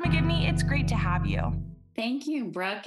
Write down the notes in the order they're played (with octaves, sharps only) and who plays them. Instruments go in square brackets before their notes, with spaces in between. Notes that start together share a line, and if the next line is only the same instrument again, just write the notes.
[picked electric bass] F#1 E3 B3